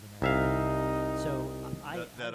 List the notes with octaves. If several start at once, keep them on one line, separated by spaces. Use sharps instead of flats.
C2 D#4 E5 F5